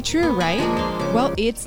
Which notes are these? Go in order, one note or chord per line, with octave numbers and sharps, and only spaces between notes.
B3
G5 G#5 B5
F3 G#3 A#3 D4
C5 F5
C#3 D6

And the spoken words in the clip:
true, right? Well, it's